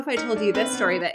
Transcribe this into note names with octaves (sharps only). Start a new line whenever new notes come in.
C#4 D#4
D4
C4 B4
B3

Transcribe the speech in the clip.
if I told you this story, but